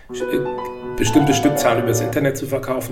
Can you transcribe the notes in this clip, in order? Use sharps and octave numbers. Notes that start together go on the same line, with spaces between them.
B2
B4
B2
A5
B2 B5
B2
A3 A5
F5
F#5
B2 F5
D5
C#4 F5
B2